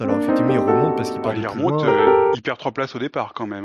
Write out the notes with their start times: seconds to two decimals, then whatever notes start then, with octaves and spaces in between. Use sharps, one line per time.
0.04 C4
0.09 A#3 D4
0.28 C4 D#4
0.48 D#4 G4
0.68 F#4 A4
1.88 G4 A#4
1.99 A4
2.07 G4 A#4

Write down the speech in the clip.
Alors effectivement, il remonte parce qu'il part Ah, de il plus remonte, loin. euh, il perd trois places au départ quand même.